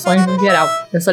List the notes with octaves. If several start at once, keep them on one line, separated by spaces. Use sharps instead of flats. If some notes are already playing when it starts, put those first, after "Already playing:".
F4
F#4
C5
B4
E5